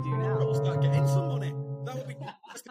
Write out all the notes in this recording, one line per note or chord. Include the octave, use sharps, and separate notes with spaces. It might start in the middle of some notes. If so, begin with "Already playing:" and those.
Already playing: C3 C4
A3
C#3
C#3
C#3
C#3